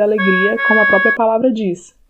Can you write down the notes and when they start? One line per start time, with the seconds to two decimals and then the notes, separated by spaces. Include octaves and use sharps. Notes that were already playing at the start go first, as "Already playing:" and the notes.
0.19 C#5
0.58 C#5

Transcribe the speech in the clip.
alegria, como a própria palavra diz.